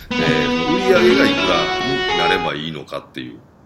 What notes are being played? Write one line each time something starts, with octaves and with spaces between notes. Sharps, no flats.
B3
A3
C#4
C#4
E4
F#4
F#4
G#4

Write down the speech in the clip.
えーその売り上げがいくらになればいいのかっていう、